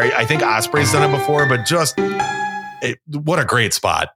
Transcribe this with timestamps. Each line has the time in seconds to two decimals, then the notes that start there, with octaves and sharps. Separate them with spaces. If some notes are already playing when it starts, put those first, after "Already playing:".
0.02 A4
0.35 F4
0.76 G#1
0.97 G4
1.39 A6
1.98 G3
2.20 G#5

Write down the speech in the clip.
I, I think Ospreay's done it before, but just it, what a great spot.